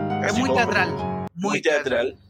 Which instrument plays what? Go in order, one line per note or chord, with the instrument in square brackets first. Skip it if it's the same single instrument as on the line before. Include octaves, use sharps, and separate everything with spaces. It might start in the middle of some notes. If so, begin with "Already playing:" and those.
Already playing: [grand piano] G#2 D#3 G3 F5
G#2 F#5
F#2 F#5
A#5
F#3
B5
C#3 A#5
F#2 G#5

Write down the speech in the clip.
es muy teatral. Muy, teatral.